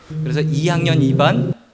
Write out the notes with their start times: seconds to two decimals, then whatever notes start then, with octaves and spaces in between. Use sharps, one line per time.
0.10 D#3
0.32 D#3
0.53 C#3
0.75 C3
0.86 C3
0.97 C#3
1.09 F3
1.19 F#3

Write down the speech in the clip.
그래서 2학년 2반